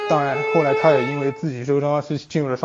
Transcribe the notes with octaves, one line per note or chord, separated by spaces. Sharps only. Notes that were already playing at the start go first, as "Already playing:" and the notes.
Already playing: G#4
A4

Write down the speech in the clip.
当然，后来他也因为自己受伤是进入了。